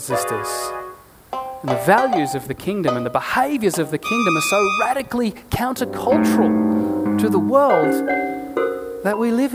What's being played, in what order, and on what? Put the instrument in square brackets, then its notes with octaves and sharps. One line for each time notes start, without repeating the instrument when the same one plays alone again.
[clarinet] F#4 [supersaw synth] G#4 D#5 [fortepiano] B4 D5 F5
[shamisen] C4
G3 E4
G4
F#5 G5
B4 D#5
D#3
[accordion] D6 D#6
[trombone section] G2 F#3 C4
[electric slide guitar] A2 [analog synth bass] D#4
[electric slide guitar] G#2
[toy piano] A#4 C5 C#5 F#5 G#5 D6
C#4 D#4 G4 C5
D4 C#5 F#5
F#4 A4 A#4 C5 D#6 E6
B5